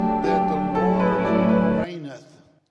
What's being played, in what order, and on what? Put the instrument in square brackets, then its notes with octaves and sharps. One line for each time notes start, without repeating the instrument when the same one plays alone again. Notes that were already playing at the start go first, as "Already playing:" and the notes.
Already playing: [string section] F#3 A3 D4 [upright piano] G4
[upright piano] G4
[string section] A2 F#3 A3 C#4 E4 [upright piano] A4
[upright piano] B4
D5
B4